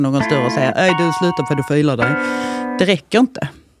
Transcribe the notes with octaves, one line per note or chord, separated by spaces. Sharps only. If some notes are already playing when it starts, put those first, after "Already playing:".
A3 E4 F4
F#5 A#5 C#6
B3 D4 C5 F#5 F6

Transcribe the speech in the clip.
någons dörr och säga Öj, du sluta pedofila dig. Det räcker inte.